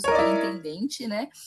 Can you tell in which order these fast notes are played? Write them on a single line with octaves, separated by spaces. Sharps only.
C#5 A#4 D#4 D5 E4